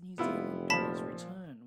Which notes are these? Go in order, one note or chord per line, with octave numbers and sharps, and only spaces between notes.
F1 B3 E4 F4
A#2 F3 A5 B5 B6